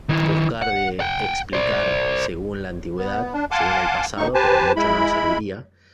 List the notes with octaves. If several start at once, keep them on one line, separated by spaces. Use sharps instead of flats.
D#3 E4
F#5
F#5 G5
C5 D5
B3
D4
F5 F#5 G#5 A5 C6 D6
D2 A2 A3 D#4 C#6
G4 B4 C5 G#5 A5
G#3 E4 B5